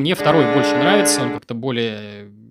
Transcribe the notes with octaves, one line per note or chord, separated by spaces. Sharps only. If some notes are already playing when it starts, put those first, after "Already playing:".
D3 G#3 D4